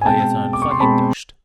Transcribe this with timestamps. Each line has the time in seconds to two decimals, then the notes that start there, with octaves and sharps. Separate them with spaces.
0.01 G#5
0.05 B2 G#3 C4 G5 A5
0.53 D6
0.62 C#6
0.71 C6
0.80 B2 G#3 C4 A5 B5